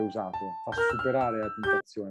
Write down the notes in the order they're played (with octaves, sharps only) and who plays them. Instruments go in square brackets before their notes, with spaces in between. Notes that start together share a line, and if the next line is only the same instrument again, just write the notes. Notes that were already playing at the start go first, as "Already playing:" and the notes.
Already playing: [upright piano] G5
A5
G6
[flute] A#4 [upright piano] F6
[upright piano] E6
F6
E6
E6
[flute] G4 [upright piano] G6